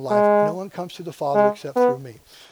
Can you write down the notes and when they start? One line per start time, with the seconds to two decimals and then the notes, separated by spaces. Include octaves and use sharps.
0.11 G#3
1.35 G#3
1.76 B3